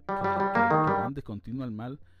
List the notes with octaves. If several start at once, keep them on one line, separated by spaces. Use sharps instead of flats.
G3
G3
G3
A#3
D#3
G3